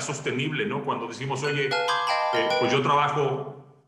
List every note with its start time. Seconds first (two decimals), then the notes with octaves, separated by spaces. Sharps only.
1.44 F#6 D#7
1.71 B4 F5 G#5 A5 F6
1.88 B5 C6 D6 D#6 G6 G#6
2.07 D#5 F5 G5 A5 B5
2.33 A#4 D#5 B5
2.50 B4 G5 D7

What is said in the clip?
sostenible, ¿no? Cuando decimos, oye, pues yo trabajo